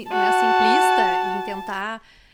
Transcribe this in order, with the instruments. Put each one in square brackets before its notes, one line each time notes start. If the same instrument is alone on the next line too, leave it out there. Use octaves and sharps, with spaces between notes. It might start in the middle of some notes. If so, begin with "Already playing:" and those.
[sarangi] F#4 [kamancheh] A5